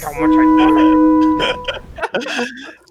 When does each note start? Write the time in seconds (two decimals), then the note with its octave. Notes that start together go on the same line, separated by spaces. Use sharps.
0.18 D#4 B4